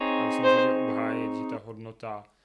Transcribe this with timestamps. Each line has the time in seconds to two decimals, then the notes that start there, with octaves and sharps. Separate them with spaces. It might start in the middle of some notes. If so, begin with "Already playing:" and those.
Already playing: C4 D#4 G#4 C#5
0.44 C5